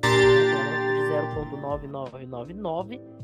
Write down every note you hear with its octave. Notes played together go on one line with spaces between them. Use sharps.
A#2 D4 G4 A#5 C6 A6